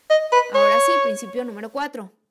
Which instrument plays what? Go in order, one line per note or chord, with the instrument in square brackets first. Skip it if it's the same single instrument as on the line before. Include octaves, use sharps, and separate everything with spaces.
[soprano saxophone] D#5
B4
C#5